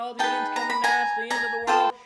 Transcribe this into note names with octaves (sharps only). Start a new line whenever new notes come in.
D#4 G#4 B4 G5 A5
A#5
B5
G#5 A#5
G#5 A#5
F4 A4 C5 G5 A5